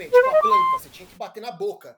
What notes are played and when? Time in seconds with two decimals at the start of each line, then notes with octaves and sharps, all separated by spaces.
0.14 B4
0.23 C5
0.32 D#5
0.41 D6
0.51 C6